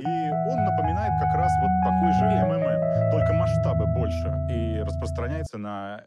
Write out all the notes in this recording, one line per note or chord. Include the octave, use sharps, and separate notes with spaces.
E3 F#5
E3 E5
G#2 F#5
E2 G#5
F#5
D#3
F#5
E2
F#5
F#3 F#5
G#5
F#3
F#5
A2
E5
E3 C#5
D#5
E3
E5
A2
E5
E2 E5
D#3
E2
E2
C#3
E2